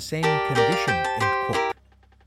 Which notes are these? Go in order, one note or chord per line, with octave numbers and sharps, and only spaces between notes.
G4 A#4 D5 A5
G4 A#4 D5 G5
F5
G4 C5 G5
A5
G4 C5 C6
E4 G4 A#4